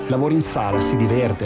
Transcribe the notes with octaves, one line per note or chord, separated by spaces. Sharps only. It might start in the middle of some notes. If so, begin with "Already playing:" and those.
Already playing: D4 G4
A#3 D4 G4 B5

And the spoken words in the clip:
lavora in sala, si diverte,